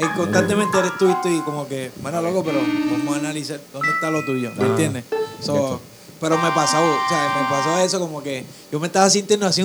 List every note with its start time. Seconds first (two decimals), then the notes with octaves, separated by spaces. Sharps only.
0.02 G#5 D6 D#6 G#6 A6
0.32 D#3 F3 G3 B4 G#6
0.60 C6
0.73 A#5 B5 D6 E6 F6 G#6
1.06 F#5 G5 C6
2.45 D4 D#4
3.81 E6 B6
4.16 D#7
4.61 G4
5.12 A4
6.31 G5 A#5 C6 D6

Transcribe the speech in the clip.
eh, constantemente eres tú y tú y como que, bueno, loco, pero vamos a analizar dónde está lo tuyo, ¿me Ajá. entiendes? So. Pero me pasó, o sea, me pasó eso como que yo me estaba sintiendo hace